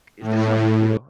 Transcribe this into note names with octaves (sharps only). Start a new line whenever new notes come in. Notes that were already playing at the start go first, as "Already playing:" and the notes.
A2